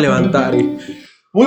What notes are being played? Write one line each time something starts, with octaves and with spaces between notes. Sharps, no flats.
G3
F3
G3
C4
D4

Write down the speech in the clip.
levantar y. Muy